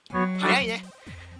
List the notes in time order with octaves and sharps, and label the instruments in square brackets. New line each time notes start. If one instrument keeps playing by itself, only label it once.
[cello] F#3 [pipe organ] B3 F#4 C#5
[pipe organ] G3 D4 F#4 A4 D5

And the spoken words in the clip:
早いね。